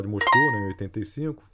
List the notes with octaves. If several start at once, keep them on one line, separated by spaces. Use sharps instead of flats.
A#4
C6
A#5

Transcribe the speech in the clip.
de Moscou, né, em 85,